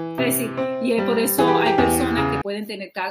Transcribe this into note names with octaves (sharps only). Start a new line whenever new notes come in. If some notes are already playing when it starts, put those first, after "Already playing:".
Already playing: E3
C3
C4
G3
E3 G#4
G4
G4
E2
C#3